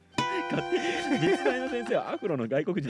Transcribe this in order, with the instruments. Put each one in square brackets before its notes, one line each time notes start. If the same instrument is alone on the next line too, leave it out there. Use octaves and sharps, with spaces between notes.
[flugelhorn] F4 [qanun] B4 [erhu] G5